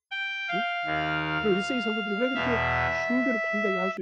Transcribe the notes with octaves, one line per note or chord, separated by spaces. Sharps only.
G5
F5
D#2 D#3
E2 B2 E5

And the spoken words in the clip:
응? 그리고 1세기 성도들이 왜 그렇게 순교를 탐대하게 할수